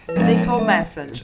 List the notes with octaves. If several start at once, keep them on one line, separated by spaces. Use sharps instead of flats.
B4
F3 G#3 B3 D4 A#4
E5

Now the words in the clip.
Take home message.